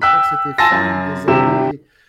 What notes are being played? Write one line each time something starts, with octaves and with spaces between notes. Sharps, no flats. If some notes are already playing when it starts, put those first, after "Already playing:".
G5 E6 F#6 B6
G#5 A5 C6 E6 A6 A#6
F#2
G#1 C3 G3 E4 G4 E7